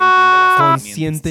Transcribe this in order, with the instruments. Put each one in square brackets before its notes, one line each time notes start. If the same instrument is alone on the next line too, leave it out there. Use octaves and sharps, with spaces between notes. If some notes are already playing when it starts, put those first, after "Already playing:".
Already playing: [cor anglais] F#4
E4